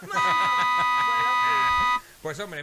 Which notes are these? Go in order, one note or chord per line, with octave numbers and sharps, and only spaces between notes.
B5 D#6